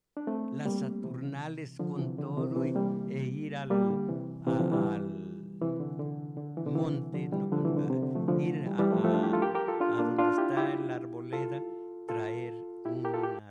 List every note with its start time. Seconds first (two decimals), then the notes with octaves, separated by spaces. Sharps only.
0.17 D4
0.27 A3 C4
0.65 G3 A#3
1.04 C3 E3
1.79 D3 F3
1.99 C3 E3
2.18 D3
2.37 C3 E3
2.56 C3 E3
2.75 G3 A#3
3.70 G3 A#3
3.89 D3
4.09 C3 E3
4.47 C3 E3
4.59 D3 F3
4.72 E3 G3
5.61 C3 E3
5.80 D3
5.99 D3
6.37 D3
6.57 E3
6.66 D3
6.75 C3 E3
7.13 D3 F3
7.32 E3 G3
7.52 D3 F3
7.64 C3 E3
7.77 D3
7.90 C3
8.03 D3
8.15 F3 A3
8.28 D3 F3
8.66 E3 G3
8.79 E3 G3
8.92 F3 A3
9.04 F3 A3
9.13 D4 F4
9.23 E4 G4
9.33 F4 A4
9.42 G4 A#4
9.55 G4 A#4
9.68 F4 A4
9.80 D4 F4
9.99 A#3 D4
10.18 D4 F4
10.38 E4 G4
10.57 E4 G4
11.33 F4 A4
12.09 F4 A4
12.85 E4 G4
13.04 G4 A#4
13.14 F4 A4
13.23 G4